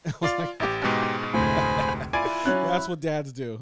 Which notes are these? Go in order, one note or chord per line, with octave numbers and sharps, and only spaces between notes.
F4 D5 F5
A1 G4
G#2 B2 G#3 G4
F1 D2 A2 C5 G#5 B5
E4 F4 D5 G#5 G#6 D7 D#7
F#3 C#4 F#6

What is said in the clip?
I was like, that's what dads do.